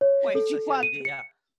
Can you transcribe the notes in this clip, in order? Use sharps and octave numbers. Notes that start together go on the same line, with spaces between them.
C#5
A4
D#7
C#7